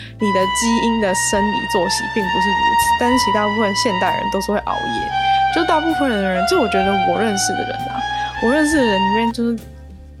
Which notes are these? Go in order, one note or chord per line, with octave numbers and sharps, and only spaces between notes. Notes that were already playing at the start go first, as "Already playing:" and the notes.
B5
A#5
A#5
A#5
A5
A#5
B5
A#5
G#5
G5
F#5
F5
G5
F#5
G5
G#5
A5
A#5